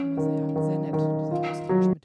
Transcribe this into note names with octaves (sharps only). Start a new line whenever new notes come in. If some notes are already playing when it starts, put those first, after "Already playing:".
Already playing: C#4
D#3
D#3
D#3
F4
F#3